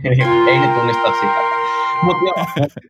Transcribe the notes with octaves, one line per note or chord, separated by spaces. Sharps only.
F4 A#4 G5 G#5 C6